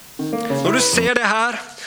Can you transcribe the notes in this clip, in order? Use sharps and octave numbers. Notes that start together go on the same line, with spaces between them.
D#3
A#3
C#3
E4
B4
F2